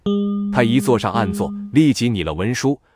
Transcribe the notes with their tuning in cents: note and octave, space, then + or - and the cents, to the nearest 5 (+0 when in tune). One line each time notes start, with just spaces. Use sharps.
G#3 -45
G#3 -40